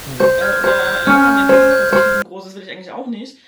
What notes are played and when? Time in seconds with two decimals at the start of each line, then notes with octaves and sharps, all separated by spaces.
0.20 C5 G6
0.41 F6 G#6
0.64 C5 G6
0.84 G6
1.06 C#4 F6
1.27 G6
1.49 C5 F6 G#6
1.71 G6
1.81 G6
1.92 C5 F6 G#6